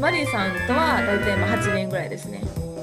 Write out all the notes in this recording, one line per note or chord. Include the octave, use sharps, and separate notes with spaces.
C6
D6
C#5
A5
B3
B4
A#3
B4
B4
G2
E4
G#4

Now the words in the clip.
マリーさんとは大体まあ8年ぐらいですね